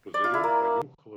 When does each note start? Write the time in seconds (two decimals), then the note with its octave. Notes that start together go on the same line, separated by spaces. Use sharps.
0.14 D5
0.24 F4
0.34 E4
0.43 A#3